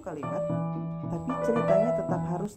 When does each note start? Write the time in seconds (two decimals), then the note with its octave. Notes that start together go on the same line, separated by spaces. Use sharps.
0.23 E3 D5
0.49 E3
0.76 E3
1.03 E3
1.29 B3 D5
1.42 B4
1.56 E3 D5
1.68 E5
1.82 B3 E5
2.09 E3